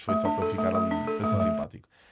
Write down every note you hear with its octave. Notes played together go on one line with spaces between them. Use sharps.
A3
D4
A4
A3
A3
D4
A4
A3
A3